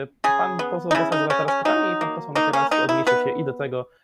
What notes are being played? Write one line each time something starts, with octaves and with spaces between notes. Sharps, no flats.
C#3 G#4
B3
D#4
C#3 E4
D#4
C#3 C#4
C#4
F#3 D#4
A#3
A#3 D#4
C#4
D#3 D#4
E4
B3 B4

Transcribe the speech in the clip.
pan poseł Bosak zada teraz pytanie i pan poseł Napieralski odniesie się i do tego,